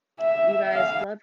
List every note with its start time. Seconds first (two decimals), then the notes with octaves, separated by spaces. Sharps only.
0.19 E5
0.72 F5